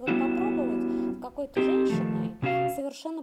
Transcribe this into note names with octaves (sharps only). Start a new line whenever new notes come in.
G3 B3 C#4 E4 F#4
C4 D#4 G4
D#3 F3 A3
C3 C#4 F#4 F5